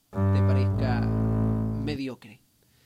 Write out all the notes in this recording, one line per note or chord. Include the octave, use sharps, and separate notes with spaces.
G2
A1